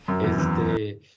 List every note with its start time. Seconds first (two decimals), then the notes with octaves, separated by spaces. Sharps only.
0.08 F#2
0.24 E2
0.39 E2